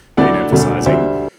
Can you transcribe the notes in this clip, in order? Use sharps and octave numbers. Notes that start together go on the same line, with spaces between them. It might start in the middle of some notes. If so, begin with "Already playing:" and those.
D2 D3 A3 E4 D5 F#5
E1 D2 D3 A3
D2 D3 G3 C5 E5